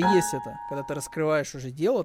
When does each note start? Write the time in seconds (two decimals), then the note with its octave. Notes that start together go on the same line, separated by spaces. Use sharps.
0.02 G#5 A#5 F#6 G#6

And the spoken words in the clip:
есть это, когда ты раскрываешь уже дело,